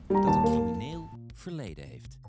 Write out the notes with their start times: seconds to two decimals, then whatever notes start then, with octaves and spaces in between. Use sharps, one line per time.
0.10 G3 A#5
0.27 D#2 A5
0.43 A#3